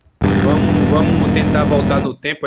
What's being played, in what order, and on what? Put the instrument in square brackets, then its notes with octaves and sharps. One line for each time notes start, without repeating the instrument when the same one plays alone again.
[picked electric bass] E1 G2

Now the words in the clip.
Vamos, vamos tentar voltar no tempo.